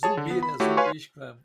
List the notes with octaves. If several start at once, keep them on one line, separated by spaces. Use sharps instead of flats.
G#4 C#5 A5
D3
B3
B5
A3 E4 F#4 G4 C#5
B4 C#5 F5 G#5 C6 C#6